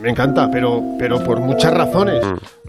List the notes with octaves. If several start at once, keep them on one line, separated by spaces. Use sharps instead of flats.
C4 E4 F#4 F5
F3 E5
B3 A4 C#5 F5
E2 A#2 F4 D5